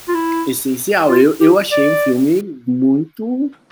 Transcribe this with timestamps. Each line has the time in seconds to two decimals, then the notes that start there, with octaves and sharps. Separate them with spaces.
0.08 F4
0.14 E4
1.09 F4
1.41 G4
1.72 D5